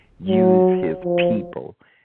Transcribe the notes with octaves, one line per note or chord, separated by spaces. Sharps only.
F#3
F3